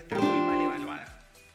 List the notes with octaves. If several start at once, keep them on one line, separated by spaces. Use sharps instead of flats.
D4 F4 G4 A#4 C5